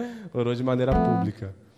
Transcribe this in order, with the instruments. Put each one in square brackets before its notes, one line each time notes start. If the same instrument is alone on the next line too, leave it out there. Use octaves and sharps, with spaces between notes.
[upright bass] F3 C4 [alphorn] A3 [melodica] B3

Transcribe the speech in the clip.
Orou de maneira pública.